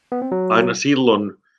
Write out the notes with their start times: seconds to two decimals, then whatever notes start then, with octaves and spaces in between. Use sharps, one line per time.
0.12 B3
0.22 C4
0.32 F#3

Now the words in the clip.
aina silloin